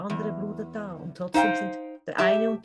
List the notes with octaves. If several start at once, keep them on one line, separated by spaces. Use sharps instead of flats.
E2
D#4 C5 F5 G5
G4 E5 A5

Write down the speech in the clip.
andere Bruder da und trotzdem sind der eine und